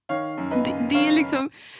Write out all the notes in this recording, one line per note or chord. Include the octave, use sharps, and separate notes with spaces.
D#3 C#5 F5
F#2
B4 D#5
F#1
F#2 C#5 F5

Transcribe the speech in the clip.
Det, det är liksom,